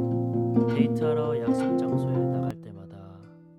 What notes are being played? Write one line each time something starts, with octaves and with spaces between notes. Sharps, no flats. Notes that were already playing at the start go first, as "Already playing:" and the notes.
Already playing: A#2 C4
F3
A#2
A#3
A#3
A#4
A#4
C4
F3
C3
F4